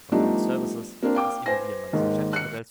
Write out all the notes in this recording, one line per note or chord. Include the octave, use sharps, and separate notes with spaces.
F3 G3 A3 B3 D4 D#4
A#3 C4 D4
F5 G5 D6
B4 C5 G#5 A#6
D#2 G#2 D#3
F#6 C#7